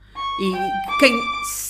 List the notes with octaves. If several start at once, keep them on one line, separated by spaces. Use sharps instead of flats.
C#6
G5
D6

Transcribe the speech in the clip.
e quem.